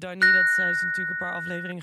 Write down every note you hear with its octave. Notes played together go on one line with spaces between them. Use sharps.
F#6 A#6